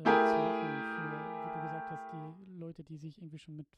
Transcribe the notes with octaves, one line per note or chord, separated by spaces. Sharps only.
A3 E4 G4 G#4 A#4 G#5